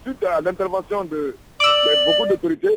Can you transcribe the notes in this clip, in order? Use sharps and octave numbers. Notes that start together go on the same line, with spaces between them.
D5 D6 E6 F#7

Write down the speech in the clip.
suite à l'intervention de, beaucoup d'autorités